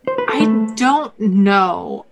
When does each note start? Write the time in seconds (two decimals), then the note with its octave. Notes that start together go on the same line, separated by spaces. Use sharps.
0.07 C5
0.18 B4
0.29 A4
0.40 A3